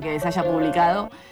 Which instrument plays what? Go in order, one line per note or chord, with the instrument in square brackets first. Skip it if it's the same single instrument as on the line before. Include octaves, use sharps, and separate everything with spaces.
[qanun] A3
[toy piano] C#5
[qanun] D4 F4 [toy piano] C5
[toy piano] C#5
[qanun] A3 [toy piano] D#5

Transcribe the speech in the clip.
que se haya publicado.